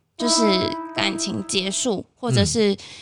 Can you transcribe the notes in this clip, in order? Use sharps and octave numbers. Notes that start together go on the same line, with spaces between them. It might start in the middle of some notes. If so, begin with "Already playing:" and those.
D#4 E4
E4